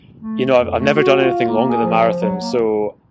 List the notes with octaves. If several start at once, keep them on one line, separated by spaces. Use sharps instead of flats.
A3
F2
A3
F#4
F4
A#3
G#4
F3
F#3
A#3